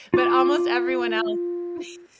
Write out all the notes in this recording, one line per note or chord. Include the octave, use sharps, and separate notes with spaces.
F4 D6